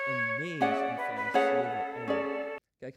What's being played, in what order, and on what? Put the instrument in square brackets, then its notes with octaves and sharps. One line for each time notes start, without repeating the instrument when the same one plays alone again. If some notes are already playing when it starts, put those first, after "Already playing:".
Already playing: [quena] C#5
[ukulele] C#4 G#4 C#5 F#5 [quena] D5
[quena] E5
D5
B4
B4
[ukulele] C#4 G#4 C#5 F#5 [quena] A4
[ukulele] C#4 G#4 D5